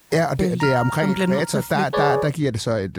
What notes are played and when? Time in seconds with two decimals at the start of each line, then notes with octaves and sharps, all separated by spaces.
0.60 A#5 F6
1.93 G#4 B4 C#5 D5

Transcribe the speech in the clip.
Ja, og det, det er omkring ekvator, at der, der, der giver det så et,